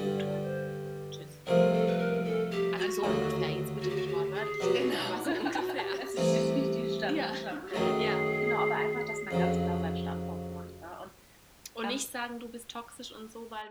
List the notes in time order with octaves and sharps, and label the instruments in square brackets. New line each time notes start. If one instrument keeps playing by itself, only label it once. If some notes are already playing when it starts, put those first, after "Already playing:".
Already playing: [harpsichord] G2 D3 G3
[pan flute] D5
C5
[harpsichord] C2 C3 F3 A3 [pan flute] A#4
[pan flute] A4
B4
A#4
A4
G4
F#4
[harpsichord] D#2 D3 F#3 A3
[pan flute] F#4
G4
F#4
G4
G#4
[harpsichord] B2 F#3 B3 [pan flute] G4
[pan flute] F4
F#4
D#4
E4
F#4
F4
F#4
G4
G4
[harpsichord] C2 C3 E3 A3
[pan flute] G4
[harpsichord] F#2 D#3 F#3 A3 [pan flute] G#4
[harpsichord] F2 C#3 F#3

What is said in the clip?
Gute. Tschüss. Genau. Also Einfach. so ungefähr. Jetzt bitte nicht wortwörtlich nehmen, genau. aber so ungefähr. es ist jetzt nicht die Standardschablone. Ja. ja. Genau, aber einfach, dass man ganz klar seinen Standpunkt macht. Ne? Und und ähm, nicht sagen, du bist toxisch und so, weil